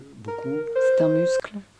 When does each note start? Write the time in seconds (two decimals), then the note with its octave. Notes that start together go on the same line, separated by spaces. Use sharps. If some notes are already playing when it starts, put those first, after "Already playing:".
0.28 A#4
0.75 C5